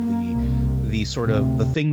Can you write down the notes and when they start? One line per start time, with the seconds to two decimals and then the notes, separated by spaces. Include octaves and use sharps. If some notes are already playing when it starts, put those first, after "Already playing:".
Already playing: A#3
0.31 C2 C3
1.26 D2 C3